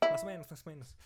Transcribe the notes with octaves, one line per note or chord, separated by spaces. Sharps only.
E4